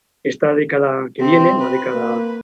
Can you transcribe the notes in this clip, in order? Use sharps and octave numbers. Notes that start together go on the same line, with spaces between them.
C3 C4
B4
A#3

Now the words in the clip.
esta década que viene, la década